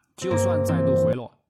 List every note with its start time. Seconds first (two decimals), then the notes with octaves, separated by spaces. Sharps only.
0.22 C4
0.30 G2 A#3
0.68 E3 C4